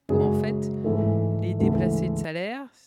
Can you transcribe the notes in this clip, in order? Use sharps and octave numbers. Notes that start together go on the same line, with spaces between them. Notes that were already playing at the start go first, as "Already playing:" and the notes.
F#2 C#3 F#3 G#3 G#4
G#2 E3 G#3 A3 A4
D2 C#3 E3 G#3 A3 A4